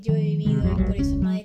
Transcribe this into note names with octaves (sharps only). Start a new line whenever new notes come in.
D#3 F3
C3 D#3 E3 G#3
G#1 F2 C#3 F#3
D1 A#1 F#3 G3
E1 C#2 A#2 C#4
F#3